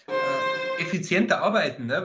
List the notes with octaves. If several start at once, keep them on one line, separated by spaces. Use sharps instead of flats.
C5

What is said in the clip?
äh, effizienter arbeiten, ne?